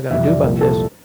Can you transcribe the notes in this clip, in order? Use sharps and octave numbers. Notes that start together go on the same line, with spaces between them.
F2 C3 E3 G3 E5
D5
C2 A#2 F3 A#4
A4